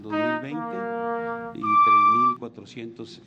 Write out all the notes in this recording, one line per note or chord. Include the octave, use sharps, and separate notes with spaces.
D#4
A#3
D6